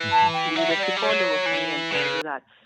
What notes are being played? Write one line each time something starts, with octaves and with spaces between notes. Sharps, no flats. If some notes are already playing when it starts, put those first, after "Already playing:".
Already playing: E3
A5
G5
F#3 E5
G3
F#3 D5
G3 C#5
F#3
E3
C#3 B4